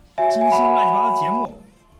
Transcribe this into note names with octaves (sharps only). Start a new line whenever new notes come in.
F#4 C#5 E5 G#5
G#5
F#5 B5